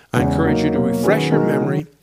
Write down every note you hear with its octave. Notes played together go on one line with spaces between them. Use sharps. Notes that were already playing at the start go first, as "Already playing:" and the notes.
E2 C#3 G#3
F#3 A#3 D#4 A#4
B2 F#3 A#3
D#3 F#3 C#4 G#4 B4
B2 G#3 D#4 F#4 A#4
D#3 F#3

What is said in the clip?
I encourage you to refresh your memory